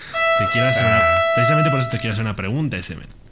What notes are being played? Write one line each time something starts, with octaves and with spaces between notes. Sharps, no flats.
E5
E5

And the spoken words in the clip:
Te quiero hacer una. Ah. Precisamente por eso te quiero hacer una pregunta, ese men.